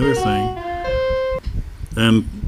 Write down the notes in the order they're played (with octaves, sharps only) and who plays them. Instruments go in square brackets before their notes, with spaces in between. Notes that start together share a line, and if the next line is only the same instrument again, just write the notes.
[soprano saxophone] A#4
F#4
F4
C5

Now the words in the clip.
other thing, and